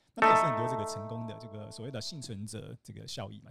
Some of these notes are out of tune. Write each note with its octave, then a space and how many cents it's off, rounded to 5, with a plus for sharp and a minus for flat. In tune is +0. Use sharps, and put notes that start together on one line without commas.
A3 +0 D#4 +0 A4 +5